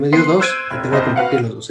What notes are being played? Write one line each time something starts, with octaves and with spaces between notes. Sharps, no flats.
B3 C6 C7
C5 E6 F#6 G#6 D7 D#7
F1
F#1 C3 C5 D#5
F#4 B4 F5 F#5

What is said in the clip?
Me dio dos y te voy a compartir los dos.